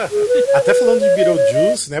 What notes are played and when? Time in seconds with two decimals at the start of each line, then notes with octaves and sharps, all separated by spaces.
0.11 G#4
0.28 B4
0.47 C#5
0.64 B4
1.00 C#5
1.17 D#5
1.35 C#5
1.53 D#5